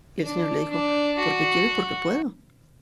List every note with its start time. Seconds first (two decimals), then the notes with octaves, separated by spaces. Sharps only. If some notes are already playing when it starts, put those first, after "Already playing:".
0.24 D4
0.70 D4
1.18 F#4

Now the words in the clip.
Y el señor le dijo, porque quiero y porque puedo.